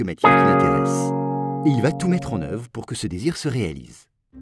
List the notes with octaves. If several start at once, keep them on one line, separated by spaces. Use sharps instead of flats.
C#3 F#3 A#3 G#4